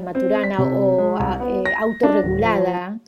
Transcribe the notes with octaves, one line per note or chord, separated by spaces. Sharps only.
C4
B6
C3
G#3
C2
B3
A#6
D4
D1
F3